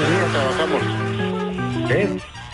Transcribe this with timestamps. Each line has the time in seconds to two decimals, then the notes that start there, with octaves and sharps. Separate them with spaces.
0.02 A2 G4
0.42 F#3
0.70 G#4
0.80 A2 G4
1.00 G4
1.19 F#3 G#4
1.33 A4
1.39 G#4
1.58 B2 G4
1.75 E4
1.84 F4
1.97 F#3
2.03 D4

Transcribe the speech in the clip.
Ya no 10. trabajamos. ¿Eh?